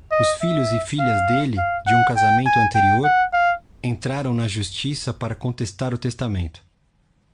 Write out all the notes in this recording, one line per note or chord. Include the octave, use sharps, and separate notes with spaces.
D#5
E5
F5
F5
F#5
G5
G#5
G5
F#5
F5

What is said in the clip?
os filhos e filhas dele, de um casamento anterior, entraram na justiça para contestar o testamento.